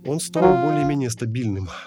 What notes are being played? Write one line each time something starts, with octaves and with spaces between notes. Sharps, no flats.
D#4
F#3 F4